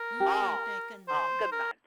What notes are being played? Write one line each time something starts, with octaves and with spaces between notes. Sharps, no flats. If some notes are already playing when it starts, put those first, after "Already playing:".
Already playing: A#4
G4
C5
A#4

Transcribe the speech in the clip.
嗯哦，对更啊难更难。